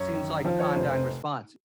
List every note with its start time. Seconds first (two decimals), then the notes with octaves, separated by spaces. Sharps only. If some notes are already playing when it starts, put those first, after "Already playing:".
Already playing: F#2 C#5
0.13 D#3
0.44 F3 F5
0.60 C#5
0.75 F1 C5
0.91 C5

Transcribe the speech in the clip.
seems like a condign response.